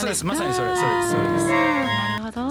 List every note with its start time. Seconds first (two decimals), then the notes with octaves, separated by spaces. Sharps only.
0.75 A#5 B5 D#6
1.07 A2 D3 D#3 F3 G3
1.46 C5 C#5 F5 A#5 C#6 D6
1.84 A2 A#5 C6 G#6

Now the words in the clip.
そうです。まさにそれそれですそれですなるほど。